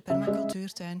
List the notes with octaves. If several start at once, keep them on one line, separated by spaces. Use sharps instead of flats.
C#3 E5
G#3